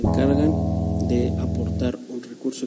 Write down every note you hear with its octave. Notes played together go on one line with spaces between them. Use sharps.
E2 G#2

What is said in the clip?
encargan de aportar un recurso